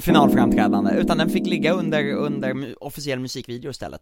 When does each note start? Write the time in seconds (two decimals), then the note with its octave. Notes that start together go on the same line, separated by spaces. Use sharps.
0.09 G3 G#3 B3 C#4 D#4 F4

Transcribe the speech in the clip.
finalframträdande, utan den fick ligga under, under officiell musikvideo istället.